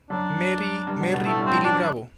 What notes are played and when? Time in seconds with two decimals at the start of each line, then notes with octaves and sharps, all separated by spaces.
0.10 F#2 D4
0.87 G2
1.01 B2
1.14 B2
1.26 A2 A3
1.39 G2
1.45 C4
1.52 A2
1.65 F#2 D4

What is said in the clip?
Mary, Mary Pili Bravo.